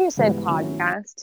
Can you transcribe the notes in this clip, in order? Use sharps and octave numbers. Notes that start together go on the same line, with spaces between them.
G#2 E3 G3 B3 E4
D#3 F#3 A3 C#4 E4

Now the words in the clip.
you said podcast